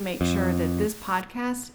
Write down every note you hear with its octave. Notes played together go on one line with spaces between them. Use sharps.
F2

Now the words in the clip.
make sure that this podcast